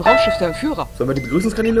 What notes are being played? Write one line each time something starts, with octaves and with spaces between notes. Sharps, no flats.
E5 A5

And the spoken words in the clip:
Raumschiff der Entführer. Sollen wir die Begrüßungskanäle